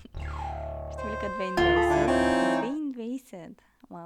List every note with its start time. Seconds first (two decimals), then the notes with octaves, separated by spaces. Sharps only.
0.15 D1
0.97 C5
1.57 D1 D3 A#3 F4
1.76 G#4 A4 B5
1.89 D3 D4 E4
2.07 E3 C4 D#4 C#5